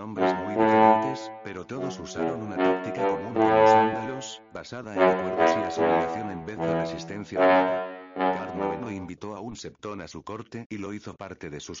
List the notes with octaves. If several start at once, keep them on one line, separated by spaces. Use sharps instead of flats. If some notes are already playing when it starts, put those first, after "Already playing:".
F#2
A2
F#2
E2
F#2
G2
A2
F#2
E2
E2
E2
F#2
F#2
G2